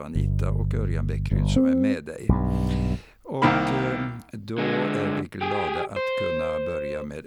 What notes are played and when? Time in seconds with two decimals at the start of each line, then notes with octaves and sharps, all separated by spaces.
0.15 G1
1.31 G1
1.56 C4
2.29 B1 G2
3.42 C2 D#3 A#3 B5
4.58 D3 G#3
5.41 G4 G#4
5.96 C5